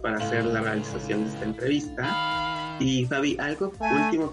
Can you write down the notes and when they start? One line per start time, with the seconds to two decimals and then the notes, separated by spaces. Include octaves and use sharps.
0.20 C#2 A2 F5 F#7
2.04 D#3 F5 B5
3.81 A3 G#5